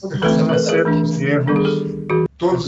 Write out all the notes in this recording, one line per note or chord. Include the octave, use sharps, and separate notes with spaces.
E3 A3 C4 A4 B4
A#4
A4 B4
G#4 A#4
E3 A3 D4
D#3 G3 B3 D4 A4
G#4
G4 A4
E3 F#4 G#4